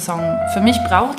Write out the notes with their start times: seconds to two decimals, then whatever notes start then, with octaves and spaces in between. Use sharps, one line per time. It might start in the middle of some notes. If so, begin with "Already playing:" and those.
Already playing: G#3
0.18 F2 E5
0.41 F5
0.64 F2 F5